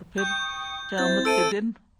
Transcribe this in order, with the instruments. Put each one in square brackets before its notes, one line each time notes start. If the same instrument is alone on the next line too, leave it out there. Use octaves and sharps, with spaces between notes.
[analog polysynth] G5 C#6 D#6 [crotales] G6
[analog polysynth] C4 E4 C5 [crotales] G6 A6
[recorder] A4 [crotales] E6 D7 D#7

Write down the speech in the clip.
پھر قیامت کے دن